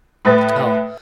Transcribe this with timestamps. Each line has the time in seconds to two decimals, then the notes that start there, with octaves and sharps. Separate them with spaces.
0.25 A2 B4 D#6 A6